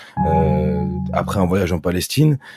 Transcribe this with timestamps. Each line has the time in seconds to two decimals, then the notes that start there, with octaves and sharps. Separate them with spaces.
0.17 E2 C#3 F#3 G#5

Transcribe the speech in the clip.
euh, après un voyage en Palestine,